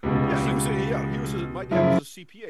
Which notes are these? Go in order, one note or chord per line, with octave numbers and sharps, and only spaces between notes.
C#2 B2 G4
F#2 C#3 F3 E4